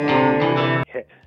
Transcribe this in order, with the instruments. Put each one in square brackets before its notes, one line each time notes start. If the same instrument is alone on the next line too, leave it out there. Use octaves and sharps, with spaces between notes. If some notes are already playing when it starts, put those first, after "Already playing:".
Already playing: [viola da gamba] D3
[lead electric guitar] C3
[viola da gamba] C3 [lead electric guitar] E3
[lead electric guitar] E3